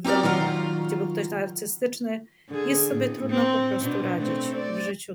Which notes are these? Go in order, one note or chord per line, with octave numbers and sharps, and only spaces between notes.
C4 D#4 G4 A#4 D5
D#3 F#3 F4 A#5
D3 G#4
A2
C4
B2 D4
A3 C4
D5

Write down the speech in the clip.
w domu, gdzie był ktoś narcystyczny, jest sobie trudno po prostu radzić w życiu